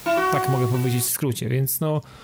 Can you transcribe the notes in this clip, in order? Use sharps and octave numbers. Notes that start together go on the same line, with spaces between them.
E4
F#4
F#4